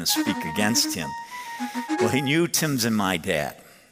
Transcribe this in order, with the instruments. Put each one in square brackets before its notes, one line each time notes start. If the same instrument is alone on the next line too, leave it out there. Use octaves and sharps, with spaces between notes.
[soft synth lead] G#5
[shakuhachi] D#4 [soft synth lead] A#5
[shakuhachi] D4
B3
A#3
A#3
B3
D4
D#4
[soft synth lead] A#5
B5
A#5
[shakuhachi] B3 [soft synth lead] G#5
[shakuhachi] B3 [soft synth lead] A#5
[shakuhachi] D#4 [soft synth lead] G#5
[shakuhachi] F#4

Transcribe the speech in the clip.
to speak against him. Well, he knew Tim's and my dad.